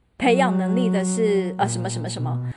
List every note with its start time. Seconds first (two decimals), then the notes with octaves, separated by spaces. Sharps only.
0.23 F#3
1.59 A#2
2.16 B2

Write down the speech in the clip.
培养能力的是呃什么什么什么？